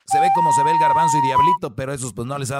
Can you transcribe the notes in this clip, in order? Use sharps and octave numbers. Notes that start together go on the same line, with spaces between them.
G5
A#5
B5